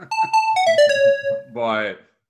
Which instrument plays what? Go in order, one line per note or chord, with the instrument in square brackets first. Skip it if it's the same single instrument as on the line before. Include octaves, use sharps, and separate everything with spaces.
[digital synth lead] A5
A5
F#5
E5
D5
C#5